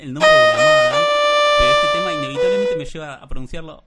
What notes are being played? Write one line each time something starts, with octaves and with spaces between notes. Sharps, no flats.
D#5
D#5
D5
B4